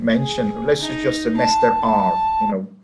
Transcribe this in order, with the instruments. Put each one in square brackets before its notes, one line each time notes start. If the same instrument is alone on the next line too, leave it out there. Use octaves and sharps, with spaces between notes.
[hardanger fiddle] G#4
D#4
A5
A5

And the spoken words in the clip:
mention, let's just say Mr. R. You know,